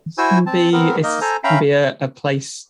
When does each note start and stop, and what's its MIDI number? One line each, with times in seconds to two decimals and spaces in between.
0.18 0.39 64
0.18 0.39 66
0.18 0.39 72
0.18 0.39 80
0.18 0.39 88
0.46 0.69 60
0.46 0.69 81
0.73 0.96 59
0.73 0.96 60
0.73 0.96 70
1.03 1.20 58
1.03 1.20 63
1.03 1.20 70
1.03 1.20 75
1.21 1.37 69
1.21 1.37 72
1.21 1.37 80
1.21 1.37 82
1.44 1.59 61
1.44 1.59 76
1.44 1.59 77
1.44 1.59 79
1.44 1.59 82
1.44 1.59 83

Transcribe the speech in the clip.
This can be this can be a, a place.